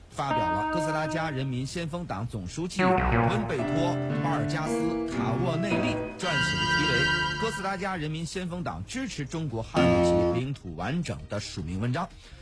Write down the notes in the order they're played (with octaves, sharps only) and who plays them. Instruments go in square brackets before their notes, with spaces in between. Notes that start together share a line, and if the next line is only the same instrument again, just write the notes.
[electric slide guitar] D#4
[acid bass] F#3
B1
A#2
[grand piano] F1 D4 E5
D3 A3
E3 A#3
C2 A#2
E4 E5
E1 A1 D#4 B4 D#7
[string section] D2 F3 B5 F6 G6
[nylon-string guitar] F2